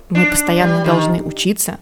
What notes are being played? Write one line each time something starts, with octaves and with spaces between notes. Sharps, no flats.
D4
G3
D#3